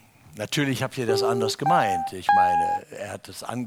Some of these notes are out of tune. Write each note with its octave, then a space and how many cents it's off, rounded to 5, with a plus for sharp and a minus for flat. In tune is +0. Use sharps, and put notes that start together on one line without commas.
G4 +10
G5 +0
G#5 -20